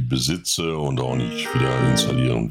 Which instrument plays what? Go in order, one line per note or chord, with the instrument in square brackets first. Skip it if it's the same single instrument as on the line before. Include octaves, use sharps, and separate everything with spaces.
[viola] D#3 A#3
[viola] C4 G#4 [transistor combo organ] G4 A#4
[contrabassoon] A1 [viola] D5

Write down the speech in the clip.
besitze und auch nicht wieder installieren